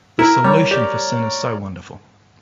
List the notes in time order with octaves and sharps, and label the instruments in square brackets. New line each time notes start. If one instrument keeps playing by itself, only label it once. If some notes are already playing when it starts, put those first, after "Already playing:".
[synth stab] E4 [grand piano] A#4
[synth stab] G3 [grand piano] C#5
[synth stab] G4 [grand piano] D5